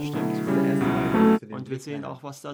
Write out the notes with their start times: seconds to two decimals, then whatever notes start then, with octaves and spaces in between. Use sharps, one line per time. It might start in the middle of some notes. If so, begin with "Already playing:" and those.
Already playing: D3
0.13 B2 F#3 A3 E4
0.47 C#3 G3 C#4 E4
0.81 C#2 B2 F#3 C#4 E4
1.14 B2 F#3 A3 C#4 E4